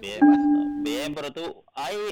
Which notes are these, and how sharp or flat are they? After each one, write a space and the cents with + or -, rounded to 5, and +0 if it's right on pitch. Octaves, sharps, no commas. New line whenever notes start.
D4 -5